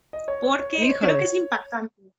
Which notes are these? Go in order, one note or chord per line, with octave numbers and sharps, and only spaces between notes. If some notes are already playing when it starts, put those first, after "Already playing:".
D#5
C#5
C#5
C#5
D#5
C5
C#5
C#5